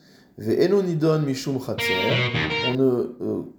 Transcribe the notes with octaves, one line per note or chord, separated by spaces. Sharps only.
A#3
B2
D#2
A#4